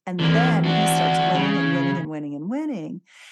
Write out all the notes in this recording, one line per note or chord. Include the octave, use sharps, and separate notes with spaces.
D3 E3 A#3 C4
D4 F#4
C#3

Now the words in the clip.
And then he starts winning and winning and winning and winning.